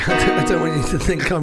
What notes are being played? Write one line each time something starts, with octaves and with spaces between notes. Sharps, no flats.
B3 D#4 F#4 A#4